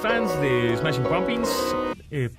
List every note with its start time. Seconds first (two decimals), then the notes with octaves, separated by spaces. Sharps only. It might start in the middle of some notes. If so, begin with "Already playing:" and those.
Already playing: F#3 B3 D#4 F#4
0.10 B4 C#5
0.29 B4 C#5
0.67 E3 A3 C#4 F#4
1.05 B4 C#5
1.43 A2 F#3 B3 D#4 A#4 C5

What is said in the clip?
fans de Smashing Pumpkins, eh,